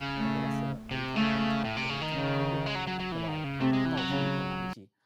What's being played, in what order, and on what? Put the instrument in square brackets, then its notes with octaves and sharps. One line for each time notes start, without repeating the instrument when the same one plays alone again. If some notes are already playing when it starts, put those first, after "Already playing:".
Already playing: [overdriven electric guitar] C#3
[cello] A3
[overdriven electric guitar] C3
[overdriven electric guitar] C#3 [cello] A3
[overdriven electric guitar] A2
C3
C#3
D#3
[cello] C#3
[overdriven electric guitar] G#3
F#3
F#3
F#3
E3
D#3
C#3
[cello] C3 [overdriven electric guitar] A3
[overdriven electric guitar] G#3
E3
F#3
[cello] C#3